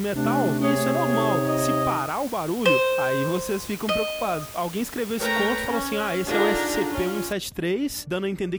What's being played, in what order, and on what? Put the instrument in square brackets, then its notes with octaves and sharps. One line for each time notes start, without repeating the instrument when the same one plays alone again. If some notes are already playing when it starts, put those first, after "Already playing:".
[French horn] C3 [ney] A3 [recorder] D4
[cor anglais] G#4 [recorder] C#5
[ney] D#4
[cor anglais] D#5
[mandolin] C5
D#5
[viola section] A3 A#4 B4 C#5 G5 A#5
C#4
D3 D4 D#4 F4 G#4 A#5
C#4 F4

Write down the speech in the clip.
metal. E isso é normal. Se parar o barulho, aí vocês ficam preocupados. Alguém escreveu esse conto e falou assim: ah, esse é o SCP-173, dando a entender